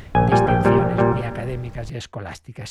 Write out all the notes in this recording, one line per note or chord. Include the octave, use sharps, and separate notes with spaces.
A#1 G#5
A#2 G3 G#5
A#1 G5
A#2 G3
A#1
A#2 G3